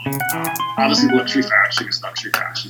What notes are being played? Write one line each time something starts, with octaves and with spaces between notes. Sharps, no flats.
C#3
F#5
E3
G#5
C6
A3
B3
F#5
G#3